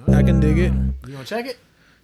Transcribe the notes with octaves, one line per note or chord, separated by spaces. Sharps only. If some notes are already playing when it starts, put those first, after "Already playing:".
C2